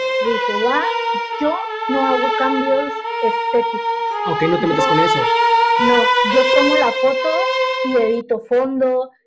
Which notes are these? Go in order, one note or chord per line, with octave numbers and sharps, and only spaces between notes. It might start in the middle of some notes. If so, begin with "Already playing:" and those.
Already playing: C5
B4
A#4
A4
A#4
A#4
G#4
A4
A#4
B4
C5
C5